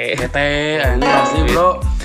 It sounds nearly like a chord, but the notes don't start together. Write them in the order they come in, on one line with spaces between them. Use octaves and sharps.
B3 C#4 C5 D#5 C#5